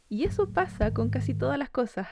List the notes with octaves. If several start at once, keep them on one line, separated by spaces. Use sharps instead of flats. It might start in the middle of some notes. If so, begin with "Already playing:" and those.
F#1 A2
G#2 D#3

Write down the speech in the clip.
Y eso pasa con casi todas las cosas.